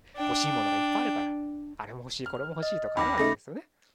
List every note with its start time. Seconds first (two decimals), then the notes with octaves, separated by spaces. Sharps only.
0.17 D4 G5
2.26 F6
2.63 D#5
2.97 D#2 B5 D6 A#6
3.18 C#3 A3 D#4 A#6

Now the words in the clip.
欲しいものがいっぱいあるから。あれも欲しいこれも欲しいとかあるわけですよね。